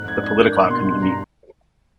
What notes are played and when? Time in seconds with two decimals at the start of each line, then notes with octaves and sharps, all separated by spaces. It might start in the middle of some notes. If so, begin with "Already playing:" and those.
Already playing: F2 G#2 F#6
0.08 G#6
0.16 D4
0.24 G#6
0.40 A#3 G6
0.55 F#6
0.63 B2
0.71 C6
0.86 G2 C6
1.02 A#5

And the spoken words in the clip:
the political outcome you need.